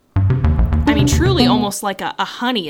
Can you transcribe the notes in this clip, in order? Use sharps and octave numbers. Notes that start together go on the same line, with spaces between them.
G2
C3
D#2
A#1
D#2
D4
C3
D#2
C3
B3